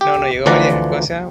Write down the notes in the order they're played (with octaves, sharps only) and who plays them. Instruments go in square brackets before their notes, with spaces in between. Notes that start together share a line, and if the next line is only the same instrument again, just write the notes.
[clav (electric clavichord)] G4
D2 E3 F3 D5 F#5 A#5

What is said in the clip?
No, no llegó María. ¿Cómo se llama?